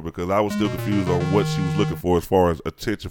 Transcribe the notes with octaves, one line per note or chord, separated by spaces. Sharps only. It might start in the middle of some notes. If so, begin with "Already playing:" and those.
G#3
B2
A#2
B2
C#3
D#3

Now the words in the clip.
Because I was still confused on what she was looking for as far as attention